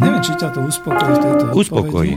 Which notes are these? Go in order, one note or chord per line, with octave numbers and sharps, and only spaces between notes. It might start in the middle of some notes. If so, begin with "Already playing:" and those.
F4
F4
G#4
D4
D4
D4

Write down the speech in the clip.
Neviem, či ťa to uspokojí v tejto Uspokojí.